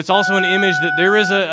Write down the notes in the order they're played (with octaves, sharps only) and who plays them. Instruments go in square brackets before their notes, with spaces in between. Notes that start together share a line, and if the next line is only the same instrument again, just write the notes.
[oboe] F#5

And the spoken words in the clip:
it's also an image that there is a,